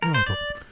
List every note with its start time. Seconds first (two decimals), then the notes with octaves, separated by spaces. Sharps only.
0.02 A#4
0.14 C5
0.26 D5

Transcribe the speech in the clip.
Mal gucken.